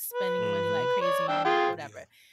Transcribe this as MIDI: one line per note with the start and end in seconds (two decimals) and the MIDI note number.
0.14 0.98 71
1.01 1.26 73
1.01 1.26 74
1.28 1.43 62
1.28 1.43 79
1.28 1.43 88
1.45 1.69 65
1.45 1.69 68
1.45 1.69 79